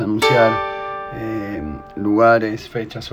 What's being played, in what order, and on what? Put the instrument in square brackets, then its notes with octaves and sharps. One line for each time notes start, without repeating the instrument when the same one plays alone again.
[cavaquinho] G4 A4 D5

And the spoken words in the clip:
a anunciar eh, lugares, fechas,